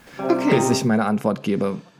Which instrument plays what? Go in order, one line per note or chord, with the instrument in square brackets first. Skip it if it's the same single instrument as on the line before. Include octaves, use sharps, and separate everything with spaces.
[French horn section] C3 [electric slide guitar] G3
[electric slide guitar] D#4